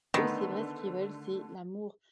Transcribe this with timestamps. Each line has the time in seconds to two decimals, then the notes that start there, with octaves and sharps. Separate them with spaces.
0.14 D3 D#3 A3 B3